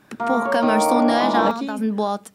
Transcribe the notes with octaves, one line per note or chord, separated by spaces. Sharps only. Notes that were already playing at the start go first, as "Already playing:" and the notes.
A#3
A3
C#5
D#3
A#3
D4
E3
G#3
A#2